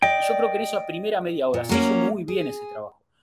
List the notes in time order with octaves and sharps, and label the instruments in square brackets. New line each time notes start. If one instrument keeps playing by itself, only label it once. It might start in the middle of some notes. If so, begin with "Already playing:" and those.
[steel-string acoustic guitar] D5 [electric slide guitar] D#5 G5
[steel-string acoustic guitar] A#2
F#3 A#3 C#4
G#4